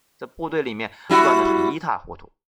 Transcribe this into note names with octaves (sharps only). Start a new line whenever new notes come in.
G3 E4 F#4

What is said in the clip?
这部队里面乱的是一塌糊涂。